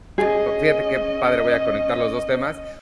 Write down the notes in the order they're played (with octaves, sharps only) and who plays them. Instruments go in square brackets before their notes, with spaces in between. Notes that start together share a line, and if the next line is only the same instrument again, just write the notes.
[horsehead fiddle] C#4 D#5 [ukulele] G#4